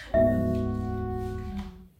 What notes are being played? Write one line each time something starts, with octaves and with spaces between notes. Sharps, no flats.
E1 D2 G#2 B2 F#4 E5